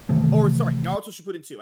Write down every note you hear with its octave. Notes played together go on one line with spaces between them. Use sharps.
C3 D#3 E3 A3